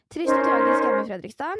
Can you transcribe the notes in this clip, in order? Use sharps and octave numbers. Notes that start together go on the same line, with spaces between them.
C#4 D#4 A#4 C5